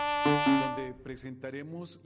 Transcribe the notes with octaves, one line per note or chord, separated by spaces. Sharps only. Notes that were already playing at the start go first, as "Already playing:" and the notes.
Already playing: D4
D3
C#3